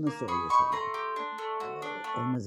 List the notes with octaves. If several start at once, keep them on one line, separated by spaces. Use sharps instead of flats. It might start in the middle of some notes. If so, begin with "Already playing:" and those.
A#3
G#4 B5 C#6
D#4 B5 C#6
A3 A#5 C6
G4
D4
A3
F#4
D4
A3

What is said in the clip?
nasıl oluyorsa yani. Ee, Olmaz